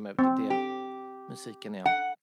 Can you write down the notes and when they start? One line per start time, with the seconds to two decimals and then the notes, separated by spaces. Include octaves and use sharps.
0.19 C4
0.50 G4
1.86 F#5